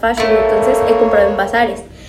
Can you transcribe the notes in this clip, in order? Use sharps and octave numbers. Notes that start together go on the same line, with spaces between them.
A3 A#3 E4 C#5